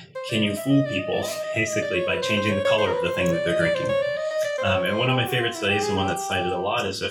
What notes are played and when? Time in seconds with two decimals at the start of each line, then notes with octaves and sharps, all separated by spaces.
0.15 C5
0.29 D5
0.43 D#5
0.57 E5
0.70 D#5
0.85 D5
0.98 D#5
1.12 D5
1.22 D#5
1.29 E5
1.33 D#5
1.43 D#5
1.54 E5
1.67 D#5
1.82 D5
1.95 C#5
2.08 B4
2.22 C5
2.37 C5
2.51 C#5
2.65 C#5
2.78 C5
2.86 A#4
2.92 B4
3.06 C5
3.20 C#5
3.34 D5
3.47 D#5
3.61 D5
3.75 C5
3.89 C#5
4.03 D5
4.17 D#5
4.30 D#5
4.44 D5
4.58 C5
4.64 C#5
4.86 C5
5.07 G4
5.27 F#4
5.41 F4
5.54 E4
5.69 G4
5.82 G#4
5.96 G4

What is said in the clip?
can you fool people basically by changing the color of the thing that they're drinking. Um, and one of my favorite studies, and one that's cited a lot, is a